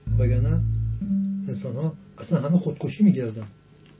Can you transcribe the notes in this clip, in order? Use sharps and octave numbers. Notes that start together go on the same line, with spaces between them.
A1
G3